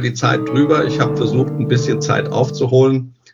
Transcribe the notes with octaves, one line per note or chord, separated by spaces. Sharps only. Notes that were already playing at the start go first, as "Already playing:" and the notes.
D3 D#4
C#4
D3
B3
G3 A#3
D3
A#2
G3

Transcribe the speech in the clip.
die Zeit drüber. Ich habe versucht, ein bisschen Zeit aufzuholen.